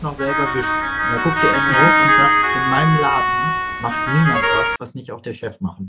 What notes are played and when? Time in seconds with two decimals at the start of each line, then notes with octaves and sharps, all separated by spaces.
0.19 C#4
0.27 D#4
0.46 F#4
0.56 F#4
0.62 D#4
0.82 C#4
0.99 D#4
1.17 F#4
1.35 D#4
1.53 C#4
1.72 D#4
2.08 G#4
2.44 F#4
3.89 D#4
4.07 C#4
4.25 G#4
4.35 C#5
4.43 A#4